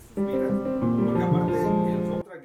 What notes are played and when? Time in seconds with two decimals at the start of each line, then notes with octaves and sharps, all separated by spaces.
0.17 G3
0.33 C4
0.49 G3
0.65 C4
0.82 A#2
0.98 G3
1.15 F3
1.31 D3
1.48 F3
1.64 G#3